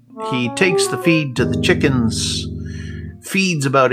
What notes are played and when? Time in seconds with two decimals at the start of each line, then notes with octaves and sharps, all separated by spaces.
0.15 A3
0.43 C#4
0.67 G4
0.84 F#4
1.03 C5
1.37 E2 G#2 D#3 G3 G#3